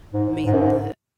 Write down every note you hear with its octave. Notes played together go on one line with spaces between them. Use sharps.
G#2
G#2
G#2
F#2
G#2